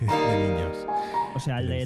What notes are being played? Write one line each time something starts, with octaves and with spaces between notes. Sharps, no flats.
D#3 G3 A#3 D#4 A#5
G#5
A#5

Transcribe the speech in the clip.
de niños. O sea, el de.